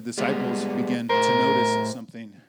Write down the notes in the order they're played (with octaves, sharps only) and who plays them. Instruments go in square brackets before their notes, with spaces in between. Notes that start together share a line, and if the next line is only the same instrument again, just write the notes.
[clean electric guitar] G3 G#3 B3
[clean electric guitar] A2 C5 [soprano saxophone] A#4